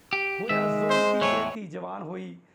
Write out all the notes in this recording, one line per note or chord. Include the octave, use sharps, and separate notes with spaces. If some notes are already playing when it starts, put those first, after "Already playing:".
G4
D#3 G#3 E5
C5
E2 A2 E3 C#5